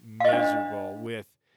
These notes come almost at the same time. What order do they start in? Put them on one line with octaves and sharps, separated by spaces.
F5 D#5 C5 D4